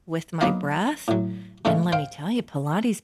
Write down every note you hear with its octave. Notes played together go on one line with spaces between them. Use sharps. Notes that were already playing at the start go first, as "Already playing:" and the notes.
F#3 A#3 B3 D#4 D#5 F5
A2 F#3
G#2 C#3 G#3 A3 C#4
C5 F5 G5